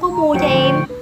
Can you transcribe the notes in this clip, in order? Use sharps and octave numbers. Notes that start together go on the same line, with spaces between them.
A#5
A1 F#3 C#4 C5 G5 C#6
A2 D3 F3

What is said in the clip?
có mua cho em?